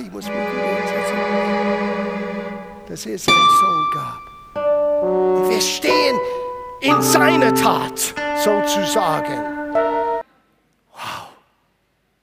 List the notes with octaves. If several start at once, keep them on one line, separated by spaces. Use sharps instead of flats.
F#3 G#3 G#4 B4 D5
D6
D4
F#3
B4 B5
C3 D4 G#4 A4
D4
A#4 E5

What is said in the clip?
Ich muss mich wieder hinsetzen. Dass er seinen Sohn gab. Und wir stehen in seiner Tat, sozusagen. Wow.